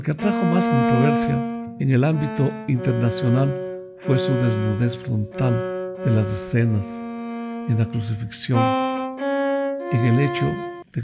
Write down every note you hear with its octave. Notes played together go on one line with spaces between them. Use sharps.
A#3
A3
F#3
F#3
F#3
F#3
A#3
C4
C#4
F4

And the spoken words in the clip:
que atrajo más controversia en el ámbito internacional fue su desnudez frontal de las escenas en la crucifixión, en el hecho de